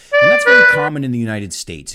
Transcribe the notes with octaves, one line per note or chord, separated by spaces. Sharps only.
D5
B4